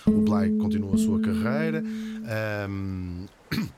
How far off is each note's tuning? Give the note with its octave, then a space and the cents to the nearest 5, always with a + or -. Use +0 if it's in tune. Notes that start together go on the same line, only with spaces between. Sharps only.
A3 -45
A3 -5